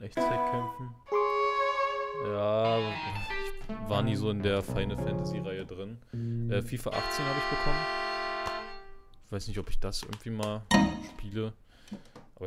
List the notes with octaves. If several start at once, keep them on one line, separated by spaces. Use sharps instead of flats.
B3 E4 B5
G#4 C#5 C6 D6
E3
D#3
A5
G4
A3
C3
F#2
B1
C#3 F3 C#4
A#2
A3 F4 G4
D#4 A#5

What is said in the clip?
Echtzeitkämpfen. Ja, ich war nie so in der Final Fantasy-Reihe drin. Äh, FIFA 18 habe ich bekommen. Ich weiß nicht, ob ich das irgendwie mal spiele. Aber